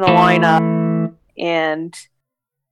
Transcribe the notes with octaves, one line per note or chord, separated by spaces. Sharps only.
E3 A3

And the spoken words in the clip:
the lineup and